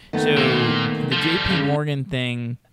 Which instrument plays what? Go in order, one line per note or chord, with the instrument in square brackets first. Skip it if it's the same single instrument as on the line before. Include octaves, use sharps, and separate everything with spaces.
[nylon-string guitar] D#3 A3 B3
[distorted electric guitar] A#2
F3 G3
[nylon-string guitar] C#3